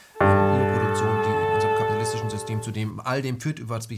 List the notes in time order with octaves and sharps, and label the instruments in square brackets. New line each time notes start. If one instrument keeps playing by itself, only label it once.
[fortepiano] G2 [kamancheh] A4